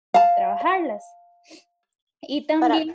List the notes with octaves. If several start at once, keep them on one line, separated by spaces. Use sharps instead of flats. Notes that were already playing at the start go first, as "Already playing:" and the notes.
F5 A5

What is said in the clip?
trabajarlas. Y también...